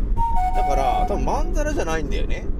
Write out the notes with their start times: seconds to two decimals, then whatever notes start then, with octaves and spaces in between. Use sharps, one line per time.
0.18 A#5
0.36 F#5
0.54 F#5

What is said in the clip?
だから、多分まんざらじゃないんだよね。